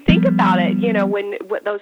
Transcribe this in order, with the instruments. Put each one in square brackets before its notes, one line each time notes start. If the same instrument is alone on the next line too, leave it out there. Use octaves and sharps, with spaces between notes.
[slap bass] F3 G3 B3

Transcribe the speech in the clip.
think about it, you know, when, when those